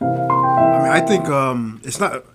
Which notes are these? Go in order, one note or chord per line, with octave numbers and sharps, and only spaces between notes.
C3 E3 A#3 F5
F5
C6
G5
C3 E3 A#3 E5
E3 A#3